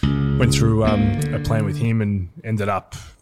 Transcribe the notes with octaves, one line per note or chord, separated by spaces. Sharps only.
C#2
D2 A#3
D3